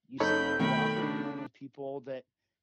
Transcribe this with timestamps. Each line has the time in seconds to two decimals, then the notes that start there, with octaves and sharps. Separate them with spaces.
0.20 F#1 D#4 A4 C#5 B5 G6
0.59 B2 D#3 A3 G5 B5
1.00 D4